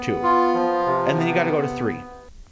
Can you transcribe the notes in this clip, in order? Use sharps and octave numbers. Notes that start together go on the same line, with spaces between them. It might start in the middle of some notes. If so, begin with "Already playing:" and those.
Already playing: B3
F4
F3
C3
B3